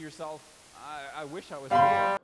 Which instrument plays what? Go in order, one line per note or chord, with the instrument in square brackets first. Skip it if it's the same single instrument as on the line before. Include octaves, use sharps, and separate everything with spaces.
[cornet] G3 [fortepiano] F5 B5 C6